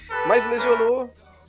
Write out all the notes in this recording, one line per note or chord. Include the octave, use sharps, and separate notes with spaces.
G4 A4 B4
A3 A#3 C#4 A#4 B4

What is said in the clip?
mas lesionou.